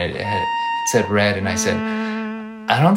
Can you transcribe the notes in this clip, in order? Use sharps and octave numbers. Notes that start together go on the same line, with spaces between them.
A#5
A3